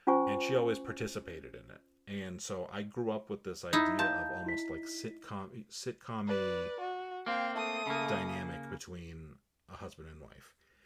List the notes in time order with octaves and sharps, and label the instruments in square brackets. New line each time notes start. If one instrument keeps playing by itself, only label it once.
[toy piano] C#4 F4 C5 G#5 C#6
[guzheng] D#4 E4
[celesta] F5 C6 G6 [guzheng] A5
[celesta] E4 B6
[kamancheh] B4 D5
F#4
[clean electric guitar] A#3 C4 [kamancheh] F5 G5
[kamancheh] A3 D#6
[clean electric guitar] C#3 A#3